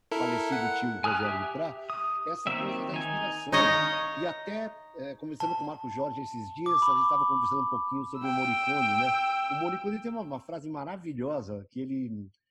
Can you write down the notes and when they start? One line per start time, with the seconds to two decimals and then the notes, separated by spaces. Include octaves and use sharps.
0.11 E4 A4 A#4
0.52 F#5
1.04 G#5 D#6 F6 F#6
1.24 G4 E5
1.90 D#6
2.47 D#3 A#3 C4 E5
2.94 D#4 G#5
3.52 D#4 C#5 D#5 F5
5.40 A5
6.66 D6
6.82 B5
8.20 G5 E6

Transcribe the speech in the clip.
falecido tio Rogério Duprá, essa coisa da inspiração. E até, é, conversando com o Marco Jorge esses dias, a gente estava conversando um pouquinho sobre o Morricone, né? O Morricone tem uma, uma frase maravilhosa que ele